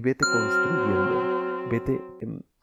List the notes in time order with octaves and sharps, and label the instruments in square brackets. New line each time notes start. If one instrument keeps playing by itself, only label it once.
[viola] F#3 C4 [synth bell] F6